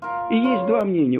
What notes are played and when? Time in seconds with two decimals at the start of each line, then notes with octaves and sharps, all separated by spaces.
0.02 F4 A#4
0.44 C#3 F4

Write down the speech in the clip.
и есть два мнения.